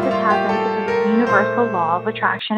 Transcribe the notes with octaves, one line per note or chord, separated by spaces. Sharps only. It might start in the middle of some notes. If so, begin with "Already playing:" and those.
Already playing: A2 G3 A#3 E4 F4
F4
G4
A4
A#4
A#2 A3 C5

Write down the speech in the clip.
to tap into the universal law of attraction